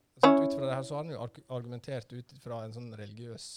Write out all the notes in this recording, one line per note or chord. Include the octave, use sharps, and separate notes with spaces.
C#4 E4 C#5